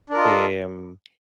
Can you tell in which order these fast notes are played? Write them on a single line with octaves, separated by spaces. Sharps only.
D4 A#4 F4 D#5 A4